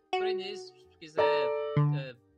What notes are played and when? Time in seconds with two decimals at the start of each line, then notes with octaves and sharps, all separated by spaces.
0.13 F#4
1.17 A4 D5 A#5
1.76 D3